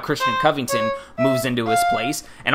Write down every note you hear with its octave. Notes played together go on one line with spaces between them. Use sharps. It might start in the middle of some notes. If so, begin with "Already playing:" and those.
C5
C#5
E5
F5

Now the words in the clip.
Christian Covington moves into his place, and